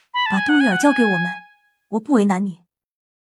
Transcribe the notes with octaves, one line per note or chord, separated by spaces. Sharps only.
B5
A5
G#5
F#5
G#5
F#5
G#5